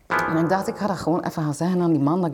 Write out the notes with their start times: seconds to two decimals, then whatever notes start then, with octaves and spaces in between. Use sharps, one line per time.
0.10 G#1 E2 E3 F3 B3 E4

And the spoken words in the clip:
En ik dacht, ik ga dat gewoon even gaan zeggen aan die man dat ik